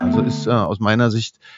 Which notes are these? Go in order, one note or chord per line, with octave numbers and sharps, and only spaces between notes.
B3
A3
D3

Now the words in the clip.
Also ist äh, aus meiner Sicht